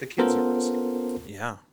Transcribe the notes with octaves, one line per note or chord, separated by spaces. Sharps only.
B3 C#4 F4 A4 A#4 C5